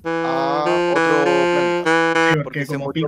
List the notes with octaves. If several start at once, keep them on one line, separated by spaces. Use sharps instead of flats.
E3
F3
E3
F3
E3
E3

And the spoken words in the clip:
a otro planeta. Sí, porque, porque como murió.